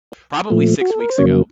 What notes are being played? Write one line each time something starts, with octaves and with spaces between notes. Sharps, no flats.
A#2 F3 A3
F#4
A4
A#4
C5
F2 C#3 F#3 A#3 C#4 C#5